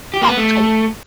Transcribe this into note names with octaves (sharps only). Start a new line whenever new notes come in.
G4
A#3
B3
A3